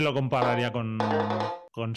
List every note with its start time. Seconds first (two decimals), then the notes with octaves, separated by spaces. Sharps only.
0.42 F3
1.00 F3
1.11 D#3
1.20 F3
1.30 F#3
1.40 F3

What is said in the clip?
lo compararía con, con